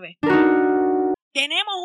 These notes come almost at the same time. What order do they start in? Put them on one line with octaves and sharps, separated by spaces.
D4 A#4 F#4 D#4